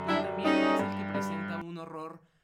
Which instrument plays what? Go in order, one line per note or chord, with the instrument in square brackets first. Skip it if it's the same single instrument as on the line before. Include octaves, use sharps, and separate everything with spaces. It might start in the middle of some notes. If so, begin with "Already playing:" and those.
Already playing: [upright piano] F#2 D3
[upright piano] G3 [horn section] D4 E4
[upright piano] G3 [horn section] C#4 D#4
[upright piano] G2
G2